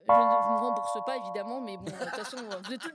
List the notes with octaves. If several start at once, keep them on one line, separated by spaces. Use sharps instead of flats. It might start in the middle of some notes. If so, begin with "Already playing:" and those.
D5 F5 A5 B5 C#6